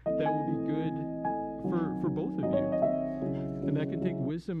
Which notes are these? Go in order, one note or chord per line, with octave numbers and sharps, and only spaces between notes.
E3 A3 C4 D#5
G#5
E3 A3 C4
E3 A3 C4
E3 A3 C4 G#5
D#3 F#3 C4
D#3 F#3 C4
D#3 F#3 C4 D#5
C#5
D#5
D#3 F#3 C4 E5
C#3 F#3 C#4 E4
C#3 F#3 C#4 E4
C#3 F#3 C#4 E4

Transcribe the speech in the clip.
that will be good for, for both of you. And that can take wisdom